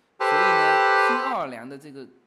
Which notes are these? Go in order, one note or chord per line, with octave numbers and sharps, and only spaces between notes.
G4 A4 B4 C5